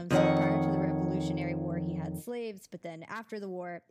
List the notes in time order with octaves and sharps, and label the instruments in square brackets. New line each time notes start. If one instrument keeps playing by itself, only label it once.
[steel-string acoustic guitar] F2 D#3 C#5 F#5